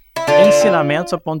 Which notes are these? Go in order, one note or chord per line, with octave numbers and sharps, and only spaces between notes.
E4
D3 D4 F4
C4
C4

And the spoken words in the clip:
ensinamento do ponto